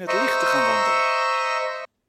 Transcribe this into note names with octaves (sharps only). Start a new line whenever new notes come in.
C5 D#5 E5 A#5 C#6